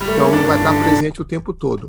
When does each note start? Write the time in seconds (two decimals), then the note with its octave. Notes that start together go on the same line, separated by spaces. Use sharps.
0.01 G3
0.08 A3
0.17 A#3
0.25 C#4
0.32 G2 D4
0.61 D3
0.83 D4